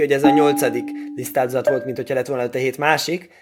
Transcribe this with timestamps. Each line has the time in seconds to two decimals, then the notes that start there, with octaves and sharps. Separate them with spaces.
0.24 D4
1.67 D5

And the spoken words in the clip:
hogy ez a nyolcadik lisztáldozat volt, mint hogyha lett volna a hét másik,